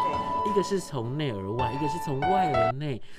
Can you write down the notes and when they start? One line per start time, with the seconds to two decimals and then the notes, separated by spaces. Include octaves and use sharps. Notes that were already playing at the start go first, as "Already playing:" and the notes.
Already playing: A5 B5
0.13 B5
1.59 A5
2.22 F#5
2.54 E5